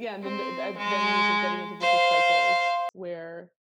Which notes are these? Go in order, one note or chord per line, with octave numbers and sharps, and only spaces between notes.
C4
G#3
C5 F5